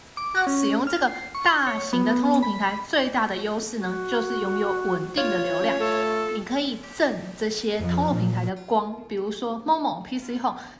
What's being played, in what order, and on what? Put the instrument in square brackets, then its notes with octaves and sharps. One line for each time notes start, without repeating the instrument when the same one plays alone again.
[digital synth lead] D6
D6
C#4
F6
C7
C#6
C#5
B3
B3
B5
[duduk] F#4
[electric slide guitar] F4 [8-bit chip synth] C#5
[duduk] C#4
[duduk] A3 [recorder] A4
[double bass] F2 F3
A#2